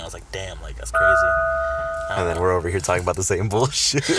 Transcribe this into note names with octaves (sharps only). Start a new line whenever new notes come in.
E5 D#6 F6 F#6